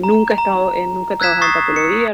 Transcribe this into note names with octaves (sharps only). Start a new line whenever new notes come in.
A#5
A#5
E6 F#6 G#6 B6 E7
C#6 D#6 A6 B6 C7
C#7